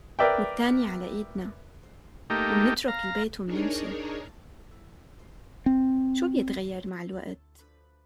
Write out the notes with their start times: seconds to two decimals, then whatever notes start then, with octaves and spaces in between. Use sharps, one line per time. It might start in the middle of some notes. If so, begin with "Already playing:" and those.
0.19 A#4 B4 D5 E5 G5
2.30 A3 A#3 D#4 G4
2.88 F5 A#5
3.46 D4 D#4 G#4 A#4 C#5
5.66 C4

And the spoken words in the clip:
والتانية على إيدنا ومنترك البيت ومنمشي شو بيتغير مع الوقت؟